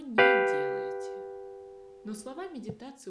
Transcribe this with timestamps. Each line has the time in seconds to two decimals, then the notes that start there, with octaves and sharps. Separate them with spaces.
0.18 G4 B4 F5